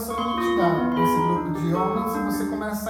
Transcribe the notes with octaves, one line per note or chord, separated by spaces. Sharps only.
C#6
A#3 C6
C#6
F4 D#6
C6
E4
B3
C6
G#4 B5
D#4
D4
G4
A4 C#6
A#3
D4
G4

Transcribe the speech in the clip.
sua identidade para esse grupo de homens e você começa